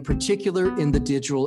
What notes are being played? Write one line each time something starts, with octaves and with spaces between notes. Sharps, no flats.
C4
B3
B3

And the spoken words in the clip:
particular in the digital